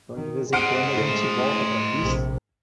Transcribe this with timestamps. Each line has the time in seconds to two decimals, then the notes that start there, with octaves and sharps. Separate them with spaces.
0.16 D#3
0.53 G#3 C5 D#5 F#5 F6 D7
0.96 A2 A3
1.97 A#1 C3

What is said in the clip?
Então, de vez em quando, a gente volta para a pista